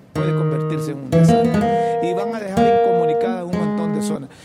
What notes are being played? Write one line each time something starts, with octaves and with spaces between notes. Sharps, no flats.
D#3
E3
A#3
B3
G#3
A#3
A#3
G#3